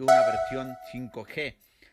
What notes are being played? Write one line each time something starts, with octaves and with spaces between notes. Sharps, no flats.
E5 F#5